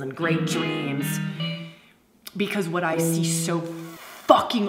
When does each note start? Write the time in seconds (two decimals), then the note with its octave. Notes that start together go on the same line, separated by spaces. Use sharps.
0.20 F#2 D#3 E3 A#3
0.51 G#3 B3 E4 F4 G#4
0.83 C#3
0.99 D#3 G3 D#4
1.36 E3 D5
2.93 E3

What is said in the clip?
and great dreams. Because what I see so fucking